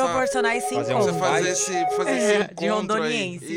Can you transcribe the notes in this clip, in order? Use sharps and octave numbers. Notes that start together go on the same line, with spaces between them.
C#5
G#4
F#5
G#4
C#5
G#4
F#5
G#4
C#5
G#4
F#5
G#4
D#5
G#4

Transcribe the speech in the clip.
proporcionar esse fazer um encontro. fazer Bite. esse, fazer esse De encontro aí.